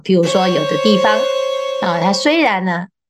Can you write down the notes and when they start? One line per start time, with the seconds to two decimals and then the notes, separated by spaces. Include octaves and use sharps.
0.23 C5 C#5